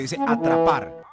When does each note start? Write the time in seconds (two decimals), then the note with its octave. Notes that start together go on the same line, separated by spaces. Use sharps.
0.17 C#4
0.27 A#3
0.37 E3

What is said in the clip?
Dice atrapar,